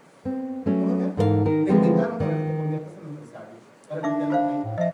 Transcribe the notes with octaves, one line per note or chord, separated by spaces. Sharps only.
C4
F#3 A3 C#4
G#2 E3 A4 A#4 C5 F5
D#3 A#4
D3 E3 F3 G#3 A3 C4
D#3
D4 D#4 E5 D6
F4 C5 F5
A2
F3 D#5 E5